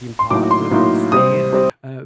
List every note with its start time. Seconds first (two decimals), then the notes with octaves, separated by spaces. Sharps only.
0.19 C6
0.30 A2 F#3 A#3 D#4 D6
0.51 C6
0.71 A2 F#3 A#3 D#4
1.12 C3 G3 C4 D#6
1.53 C3 G3 C4